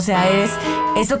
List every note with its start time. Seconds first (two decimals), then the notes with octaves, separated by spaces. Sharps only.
0.14 C3 E3 G#3
0.63 D#4 A4 B4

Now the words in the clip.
sea, es eso